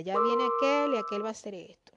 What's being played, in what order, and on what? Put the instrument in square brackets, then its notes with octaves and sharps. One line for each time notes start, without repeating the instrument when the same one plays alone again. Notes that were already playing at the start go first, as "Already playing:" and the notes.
[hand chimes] A#4 C6 D6 E6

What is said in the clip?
Ya viene aquel y aquel va a hacer esto.